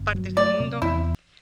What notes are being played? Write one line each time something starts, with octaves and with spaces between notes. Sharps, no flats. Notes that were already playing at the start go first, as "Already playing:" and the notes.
Already playing: G1
F#3
A3 D5
C3
E2 E4